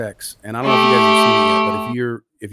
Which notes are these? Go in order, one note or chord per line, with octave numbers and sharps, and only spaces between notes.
A3 G4